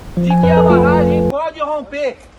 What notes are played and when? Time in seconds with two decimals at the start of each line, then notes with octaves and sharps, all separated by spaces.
0.17 F3
0.30 G#5
0.43 F2 B4
0.57 A4
0.70 A3 F4